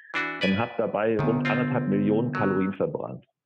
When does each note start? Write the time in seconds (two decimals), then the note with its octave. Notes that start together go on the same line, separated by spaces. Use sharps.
0.14 E3 D4 F#4
0.41 B4 D5 G#5
1.19 F#2 D3 D#3 B3
1.45 C4 F4
2.35 F#3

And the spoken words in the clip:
und habe dabei rund anderthalb Millionen Kalorien verbrannt.